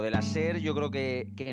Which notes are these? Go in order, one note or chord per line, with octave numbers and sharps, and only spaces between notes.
G2 C#3 A3